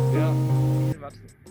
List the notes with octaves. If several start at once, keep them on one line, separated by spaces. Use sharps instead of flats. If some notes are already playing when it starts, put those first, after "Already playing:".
Already playing: C3 A#3
D#4
C3